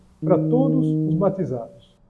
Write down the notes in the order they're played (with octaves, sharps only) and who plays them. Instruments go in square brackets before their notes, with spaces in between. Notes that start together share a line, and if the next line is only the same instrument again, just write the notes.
[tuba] D#3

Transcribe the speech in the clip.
para todos os batizados.